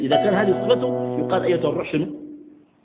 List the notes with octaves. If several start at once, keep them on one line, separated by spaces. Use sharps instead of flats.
B2 E5 F#5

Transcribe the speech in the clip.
إذا كان هذه صفته يقال أيها الروح شنو؟